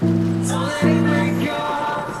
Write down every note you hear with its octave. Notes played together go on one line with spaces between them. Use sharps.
A2 F3 A#3 E4
A2 F3 A#3 E4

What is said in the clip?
Don't let it break your heart.